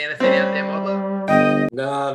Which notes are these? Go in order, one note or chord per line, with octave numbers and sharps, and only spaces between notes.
G3 C4 C#4
G1 D#5 G5